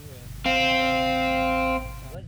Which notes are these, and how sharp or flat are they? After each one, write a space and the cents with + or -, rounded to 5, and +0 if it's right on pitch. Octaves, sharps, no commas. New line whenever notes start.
C4 -5 F5 +0